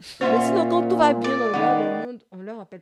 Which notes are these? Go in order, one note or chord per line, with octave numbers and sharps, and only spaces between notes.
A#2 C#4 F4 C5 E5 F#5 C6
D5
D#3 G#3 B3 C#4 F#5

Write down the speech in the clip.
Mais sinon, quand tout va bien dans le meilleur des mondes, on ne leur rappelle